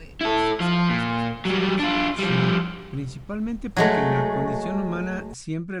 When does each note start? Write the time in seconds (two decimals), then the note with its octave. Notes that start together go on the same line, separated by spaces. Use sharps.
0.21 E4 A4
0.60 F3
0.90 A#2
1.45 F#3 G3
1.79 D4 F4
2.19 F3 G3
3.77 F#3 G#3 A3